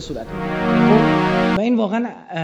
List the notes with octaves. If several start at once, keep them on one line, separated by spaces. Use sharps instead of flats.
D#3 F#3 A#3